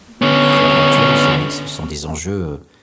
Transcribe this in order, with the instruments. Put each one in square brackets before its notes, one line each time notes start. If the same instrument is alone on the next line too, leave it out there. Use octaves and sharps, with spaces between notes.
[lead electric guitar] D3 B3 [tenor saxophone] C#4